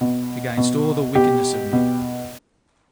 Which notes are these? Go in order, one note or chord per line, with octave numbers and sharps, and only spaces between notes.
B2
B2
B2 G4
B2